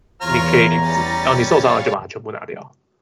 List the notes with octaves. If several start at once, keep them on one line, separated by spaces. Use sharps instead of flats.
E2 F4 C#5 A#5 F6
G3 C#4 A6
C#5 F5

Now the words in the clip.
你可以只然后你受伤了就把它全部拿掉。